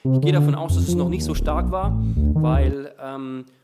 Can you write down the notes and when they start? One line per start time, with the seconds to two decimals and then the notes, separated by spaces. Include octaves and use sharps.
0.05 C3
0.23 D3
0.69 F2
0.88 F3
1.10 D#2
1.35 D1
1.48 B1
1.83 A1
2.16 D2
2.35 D#3
2.55 D2